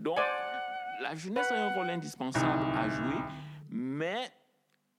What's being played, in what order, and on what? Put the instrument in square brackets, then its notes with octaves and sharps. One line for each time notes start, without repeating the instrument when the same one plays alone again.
[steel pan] C5 D5 G#5 [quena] F#5
[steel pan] B4 [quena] F#5
[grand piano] D1 C2 D#4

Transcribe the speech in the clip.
Donc, la jeunesse a un rôle indispensable à jouer, mais